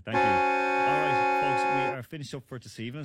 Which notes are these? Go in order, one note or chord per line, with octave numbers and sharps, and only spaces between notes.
C#4 F#4 C5 G#5 A5